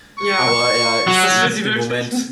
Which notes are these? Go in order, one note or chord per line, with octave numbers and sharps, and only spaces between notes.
C#6
F#3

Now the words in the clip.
Ja, aber er ist in, sie dem Moment,